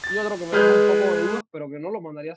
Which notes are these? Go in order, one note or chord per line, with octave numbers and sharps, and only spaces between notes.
A6
G#3 G#4 B4 F6 G6